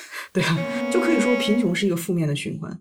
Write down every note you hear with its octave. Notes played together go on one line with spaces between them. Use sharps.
A#3 B3 C#4